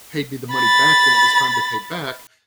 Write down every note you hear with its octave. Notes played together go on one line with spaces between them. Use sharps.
B5 A6